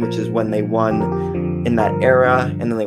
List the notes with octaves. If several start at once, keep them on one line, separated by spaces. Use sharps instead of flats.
A#2 F3 A#4
A#2 F3
F2 D3 F3 G4
A#4
G4
F2 D3 F3
G2 D3 F3 A#4
G2 D3 F3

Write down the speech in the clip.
which is when they won in that era, and then they